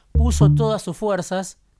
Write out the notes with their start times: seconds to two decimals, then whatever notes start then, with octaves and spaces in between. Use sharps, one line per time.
0.15 D2
0.41 D3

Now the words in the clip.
puso todas sus fuerzas,